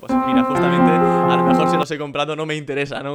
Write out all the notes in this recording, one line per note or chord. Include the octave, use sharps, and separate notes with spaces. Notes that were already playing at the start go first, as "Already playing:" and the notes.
C4
C4
F3
C4
G#4
F3
C4